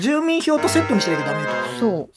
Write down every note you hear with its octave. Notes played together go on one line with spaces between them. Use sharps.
G2 D#3 E5
G#3 C5
B2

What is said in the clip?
ん。住民票とセットにしなきゃダメとかそう。